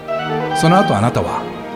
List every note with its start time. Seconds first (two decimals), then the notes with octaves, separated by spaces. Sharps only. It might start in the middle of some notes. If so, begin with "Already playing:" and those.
0.08 E5
0.19 F#5
0.29 A4
0.40 B4
0.51 G5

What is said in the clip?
その後あなたは